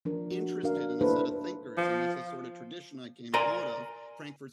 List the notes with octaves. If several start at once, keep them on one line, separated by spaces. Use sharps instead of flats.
F3 D4 A#4
F#4
D4 A#4 F5
A#3 D4 E4 A4 B4 C5
F3
A#4 D5 G#5 A#5 C6